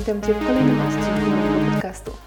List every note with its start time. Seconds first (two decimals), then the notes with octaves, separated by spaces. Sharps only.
0.23 G#3
0.41 D#4
0.60 D3
0.79 D3
0.98 G#3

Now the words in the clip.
Witam Cię w kolejnym odcinku mojego podcastu.